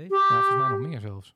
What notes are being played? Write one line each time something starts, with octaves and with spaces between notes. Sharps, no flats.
G4